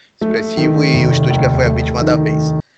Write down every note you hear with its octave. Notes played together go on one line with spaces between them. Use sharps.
A3
D#3
F1
D#2
A3
D#3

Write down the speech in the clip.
expressivo e o Stuttgart foi a vítima da vez.